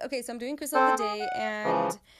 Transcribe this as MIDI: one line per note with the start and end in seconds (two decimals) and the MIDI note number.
0.75 0.95 60
0.75 0.95 69
0.75 0.95 72
0.99 1.13 68
1.20 1.48 78
1.64 1.90 49
1.64 1.90 52
1.64 1.90 53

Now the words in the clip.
Okay, so I'm doing Crystal of the Day, and